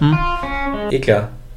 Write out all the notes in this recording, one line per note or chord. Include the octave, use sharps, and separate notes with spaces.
F4
C#4
G#3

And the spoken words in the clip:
Hm. Eh klar.